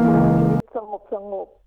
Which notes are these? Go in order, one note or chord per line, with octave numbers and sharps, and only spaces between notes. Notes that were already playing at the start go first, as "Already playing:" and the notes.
Already playing: E3 A#3
C#2